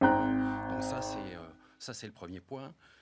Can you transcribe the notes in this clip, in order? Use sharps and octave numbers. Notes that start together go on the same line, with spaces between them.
G#1 C4 G5 A#5 F#6